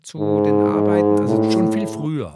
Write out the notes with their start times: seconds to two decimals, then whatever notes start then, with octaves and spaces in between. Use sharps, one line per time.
0.18 G#2
0.73 G#2
1.28 A2